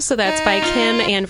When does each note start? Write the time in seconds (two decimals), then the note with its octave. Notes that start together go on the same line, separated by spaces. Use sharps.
0.25 D#4
0.63 F4